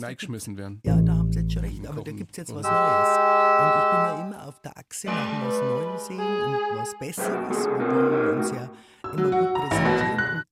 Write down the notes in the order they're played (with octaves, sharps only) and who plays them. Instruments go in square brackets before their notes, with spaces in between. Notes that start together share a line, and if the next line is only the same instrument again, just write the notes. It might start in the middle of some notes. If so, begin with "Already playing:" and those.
[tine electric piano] A1
[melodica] G#3 G4 E6
[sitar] G3 G#3 D5
[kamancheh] B4
G#4
[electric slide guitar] F#2 G#4 B4 C5 E5 G5
B3 F#4
G#3 B3 F#4 G#4 A4
C4 F4 A#4 B4
D#4 G4 A#4 B4
A2 F#4
[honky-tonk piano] E6
F#3
F#4
A#5
A1
B2
A#6
F#6